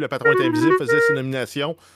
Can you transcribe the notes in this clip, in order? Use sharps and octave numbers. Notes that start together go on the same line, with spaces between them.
A#4
F#4
E4
D#4
E4
F#4
A#4